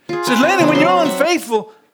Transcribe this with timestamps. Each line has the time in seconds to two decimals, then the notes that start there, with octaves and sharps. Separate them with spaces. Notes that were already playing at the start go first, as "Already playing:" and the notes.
0.09 F4 G#4
0.27 B4 G5 G#5
0.43 C4 C#4
0.59 C#3 E3 B3 D4
0.75 F#3 C4 C5 C6
1.05 E5 F#5